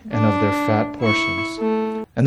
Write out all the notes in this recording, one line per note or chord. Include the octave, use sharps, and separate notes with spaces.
D4
E4 C#6
A3